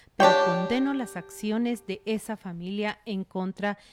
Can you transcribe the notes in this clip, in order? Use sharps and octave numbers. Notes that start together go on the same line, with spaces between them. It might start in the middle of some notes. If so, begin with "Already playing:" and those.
D4 G4 C#5 G5